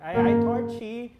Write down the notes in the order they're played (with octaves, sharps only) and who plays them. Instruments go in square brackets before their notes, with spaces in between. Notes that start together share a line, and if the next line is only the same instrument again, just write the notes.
[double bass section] G#1 F#2 C#3 A#3